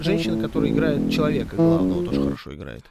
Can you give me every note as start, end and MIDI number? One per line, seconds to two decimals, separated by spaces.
0.05 0.20 52
0.24 0.45 45
0.55 0.90 33
0.95 1.41 28
1.58 1.78 52
1.79 1.91 42
1.94 2.05 53
2.11 2.29 37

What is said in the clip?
э, женщина, которая играет человека главного, тоже хорошо играет.